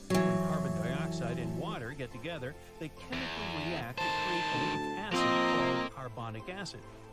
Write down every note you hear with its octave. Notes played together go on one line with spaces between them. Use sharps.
E3 F#3
E2
D#3 C5 A5
D2
F3 A#3 C4 D#5 A#5